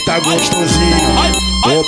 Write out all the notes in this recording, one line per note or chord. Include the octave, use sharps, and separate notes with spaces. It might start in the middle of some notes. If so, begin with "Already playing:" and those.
A#3 C#5 D#5 B5
F3 G#3 D4
E4 G#4 C6
D#4 E4 G4 G#4
G3 C4 F#4 D#5